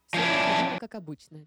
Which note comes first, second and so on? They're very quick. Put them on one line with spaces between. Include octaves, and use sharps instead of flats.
F3 C#4 D4 E4